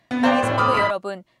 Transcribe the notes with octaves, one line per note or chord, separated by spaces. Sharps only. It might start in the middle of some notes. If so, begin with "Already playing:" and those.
B3
C5 D5 G5
A2
B5 D6 D#6 F6
B5 B6